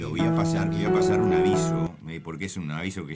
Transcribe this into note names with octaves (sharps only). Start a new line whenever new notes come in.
E3 E4
F#3 F#4
F#3 F#4
E3 E4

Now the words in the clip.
Lo voy a pasar, voy a pasar un aviso, eh, porque es un aviso que